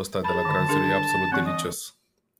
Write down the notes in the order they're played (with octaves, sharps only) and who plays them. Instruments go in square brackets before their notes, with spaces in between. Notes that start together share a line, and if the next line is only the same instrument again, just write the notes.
[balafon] G#4 B5 [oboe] A5
[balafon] D3 D#3
D4 G#4 A#4
[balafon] E3 C4 [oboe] F#5
[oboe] D#5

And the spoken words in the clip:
ăsta de la Ground Zero e absolut delicios.